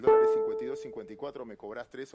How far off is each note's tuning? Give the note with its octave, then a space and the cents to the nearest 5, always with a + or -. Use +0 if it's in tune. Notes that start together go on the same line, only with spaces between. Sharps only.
A4 -5